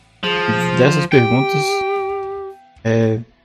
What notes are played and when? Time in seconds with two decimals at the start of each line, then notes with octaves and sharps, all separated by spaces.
0.23 F3 G#4
1.12 G4 G5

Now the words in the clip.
e dessas perguntas, é,